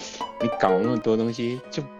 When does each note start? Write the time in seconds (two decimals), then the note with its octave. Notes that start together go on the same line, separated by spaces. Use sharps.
0.21 B5
0.40 D5
0.52 G5
0.68 A#4
0.84 D#4